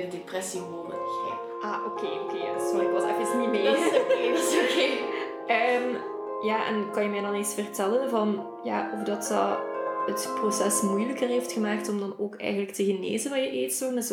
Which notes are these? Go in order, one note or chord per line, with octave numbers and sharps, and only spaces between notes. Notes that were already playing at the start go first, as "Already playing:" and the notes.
Already playing: A#3 G#4
C#4
F4 A#4
C#5
A#3 C5
F4 A#4
A#3
G#4
F3 G4
G#4
F3
C#5
A#3 C5
G#4
F4
C5
E4 C#5
F3 C#5
G#3 C5
A#4
C#4 C5
G#4
E4 G4
G#3
E4 G4
G#4
G#3
C5
G#3 F5
G#3 F5
C#4
F4
E4
A#3
E4 G5
F5
A#3
C#5
G#3 C#5
C5
G#3
C5
C4 E5
E5
E4
C#5
F3
F3
C4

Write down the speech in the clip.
de depressie horen grijp. Ah, oké, oké, ja. Sorry, ik was even niet mee. Dat is oké, dat is oké. Ehm, ja, en kan je mij dan eens vertellen van, ja, of dat, dat het proces moeilijker heeft gemaakt om dan ook eigenlijk te genezen van je eetstoornis?